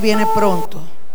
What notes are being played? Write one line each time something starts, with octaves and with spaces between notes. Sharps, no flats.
A4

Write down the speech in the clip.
viene pronto.